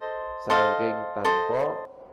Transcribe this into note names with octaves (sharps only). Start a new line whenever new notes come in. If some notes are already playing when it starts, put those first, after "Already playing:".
Already playing: A4 C5 D#5
A4 C5 D#5 F5
A4 C5 D#5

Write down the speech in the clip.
Saking tanpa